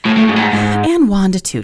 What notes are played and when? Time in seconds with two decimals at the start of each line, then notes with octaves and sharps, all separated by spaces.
0.06 A2
0.18 A2
0.29 G#2
0.36 A2
0.41 G#2
0.53 G#2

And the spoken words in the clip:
and Wanda too.